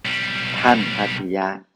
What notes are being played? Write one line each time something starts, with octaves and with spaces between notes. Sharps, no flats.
B1 G3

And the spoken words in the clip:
ท่านพัทยา